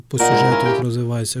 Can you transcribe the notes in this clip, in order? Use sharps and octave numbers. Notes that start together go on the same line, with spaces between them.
A#2 D#4 A#4 F#5
G#2 E4
C#4 E4 F4
G4 G5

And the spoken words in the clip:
по сюжету як розвивається,